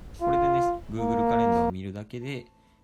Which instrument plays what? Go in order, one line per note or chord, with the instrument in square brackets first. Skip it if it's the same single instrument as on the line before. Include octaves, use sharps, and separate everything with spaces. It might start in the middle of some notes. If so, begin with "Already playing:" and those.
[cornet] F4
A#3